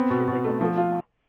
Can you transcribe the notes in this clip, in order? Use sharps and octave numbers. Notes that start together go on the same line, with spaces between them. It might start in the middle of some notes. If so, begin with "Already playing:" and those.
Already playing: B3 C4
B2
B2
A3
F3
F4